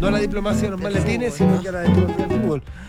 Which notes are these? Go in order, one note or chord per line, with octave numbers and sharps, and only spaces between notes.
E2 D#3 A3 C#4
E2 B2 A3
E2 C#3 E3 D#4
G#2 D#3 F#3 G#4 B4
F#2 E3 G#3 B3 F#4 A4
F#4 A4
E4 G#4
E4 G#4
D#4 F#4
B2 A3